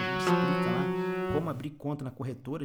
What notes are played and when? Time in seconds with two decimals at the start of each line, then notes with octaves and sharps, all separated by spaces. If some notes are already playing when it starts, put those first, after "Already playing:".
Already playing: F#3
0.15 D#3
0.27 F3
1.29 A2